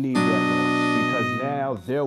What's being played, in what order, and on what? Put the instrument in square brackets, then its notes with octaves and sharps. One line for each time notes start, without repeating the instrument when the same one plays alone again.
[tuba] B2 [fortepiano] F#3 [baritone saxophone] D4 [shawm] D#5